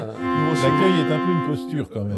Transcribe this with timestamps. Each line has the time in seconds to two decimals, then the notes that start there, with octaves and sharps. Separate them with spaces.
0.18 C4 F4